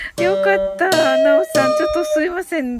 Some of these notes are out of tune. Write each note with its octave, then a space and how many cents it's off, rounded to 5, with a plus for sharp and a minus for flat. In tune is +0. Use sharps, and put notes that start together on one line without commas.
G3 -20
D#5 +45
D#5 -35